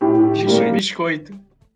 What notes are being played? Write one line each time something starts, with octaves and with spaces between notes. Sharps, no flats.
A2 G4
G3 A#3